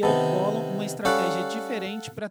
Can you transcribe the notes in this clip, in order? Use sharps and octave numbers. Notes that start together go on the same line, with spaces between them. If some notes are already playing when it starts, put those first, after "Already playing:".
C3 D#3 B3 A4
G3 C#4 A4 F5 F#5